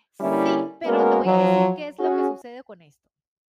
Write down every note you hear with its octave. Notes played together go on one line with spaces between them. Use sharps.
D3 G3 A#3 C#4 E4
G#3 A#3 B3 C#4 F#4 A#4
F3 F#3
C#4 F#4 G#4